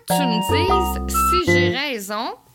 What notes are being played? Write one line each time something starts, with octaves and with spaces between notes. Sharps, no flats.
F3 D5 F#5 A#5
F#2 E4 A4
C2 F4 F#5 D#6
E6
G2 F3 B6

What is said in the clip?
que tu me dises si j'ai raison